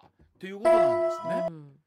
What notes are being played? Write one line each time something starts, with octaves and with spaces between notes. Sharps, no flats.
F4 E5 B5